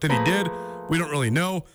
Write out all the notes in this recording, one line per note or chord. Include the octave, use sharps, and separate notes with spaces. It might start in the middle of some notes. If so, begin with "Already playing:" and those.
F3 A3 A#3 G#4 B4